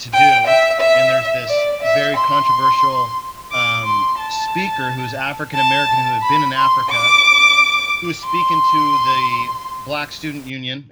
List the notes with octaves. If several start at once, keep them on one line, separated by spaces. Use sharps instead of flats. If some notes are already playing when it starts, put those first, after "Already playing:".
G5
E5
E5
D5
E5
C6
D6
C6
A5
A5
B5
C6
D6
C6